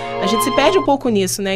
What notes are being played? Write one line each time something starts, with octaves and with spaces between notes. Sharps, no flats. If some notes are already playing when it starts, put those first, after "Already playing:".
Already playing: A#3 F4 G#4 C#5
C6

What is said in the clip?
a gente se perde um pouco nisso, né?